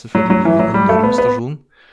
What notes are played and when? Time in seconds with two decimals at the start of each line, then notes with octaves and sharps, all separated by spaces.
0.15 F#3
0.30 F#3
0.45 E3
0.59 F#3
0.74 G3
0.89 A3
1.03 B3
1.18 B3